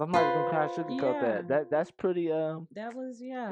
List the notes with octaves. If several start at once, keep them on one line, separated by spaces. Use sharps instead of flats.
F4 B4 C5